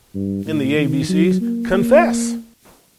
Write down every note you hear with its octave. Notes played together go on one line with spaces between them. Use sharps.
G2
A2
D#3
F#3
A#3
A#3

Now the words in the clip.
in the ABCs, confess.